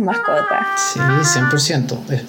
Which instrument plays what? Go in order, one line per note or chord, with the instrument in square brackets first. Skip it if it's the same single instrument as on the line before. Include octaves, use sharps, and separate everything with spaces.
[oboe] A#4
G#4
G#4
G4
F4
G4
F4
D4